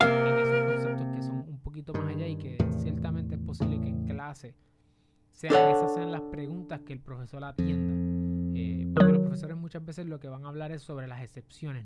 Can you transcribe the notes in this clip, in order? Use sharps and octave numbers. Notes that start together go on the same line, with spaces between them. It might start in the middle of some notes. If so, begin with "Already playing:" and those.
C3 A#3 A#4 F5
G2 D#3
E2 A2 C3 D#3
E2 A2 C#3
D4 A4 C#5 F#5
F2
D#3 F#3